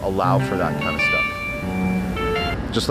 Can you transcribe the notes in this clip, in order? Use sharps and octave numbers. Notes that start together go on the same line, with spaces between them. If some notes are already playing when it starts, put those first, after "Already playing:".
C3
G3
D2
C#5
D5
F#2
A4
F5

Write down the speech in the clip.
allow for that kind of stuff. Just